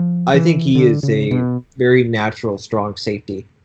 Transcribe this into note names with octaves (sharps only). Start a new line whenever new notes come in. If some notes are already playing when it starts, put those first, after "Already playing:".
Already playing: F3
E3
D3
C#3
B2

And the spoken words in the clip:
I think he is a very natural, strong safety,